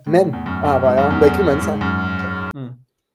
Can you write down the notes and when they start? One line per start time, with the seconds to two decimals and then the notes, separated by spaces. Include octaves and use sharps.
0.07 A2
0.33 E2
0.46 F#2
0.65 F#2
0.85 G#2
0.98 F#2
1.10 E2
1.24 E2
1.62 G#2
1.81 F#2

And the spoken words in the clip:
Men! Og ja, det er ikke noe mens her. Mm.